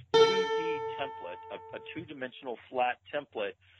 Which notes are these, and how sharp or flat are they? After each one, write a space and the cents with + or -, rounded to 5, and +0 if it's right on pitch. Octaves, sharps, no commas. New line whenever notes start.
A4 +25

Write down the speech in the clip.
2D template, a, a two-dimensional flat template